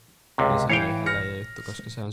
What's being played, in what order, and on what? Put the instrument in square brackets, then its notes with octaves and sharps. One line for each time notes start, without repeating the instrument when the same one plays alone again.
[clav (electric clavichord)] C#2 C3
[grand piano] E3 [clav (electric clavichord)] C#5 F5 G5
[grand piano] F6 A#6 C#7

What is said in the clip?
niin se oli ihan leija juttu, koska se on